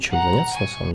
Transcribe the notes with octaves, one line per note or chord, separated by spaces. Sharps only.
F#5 A#5
G#5 C#6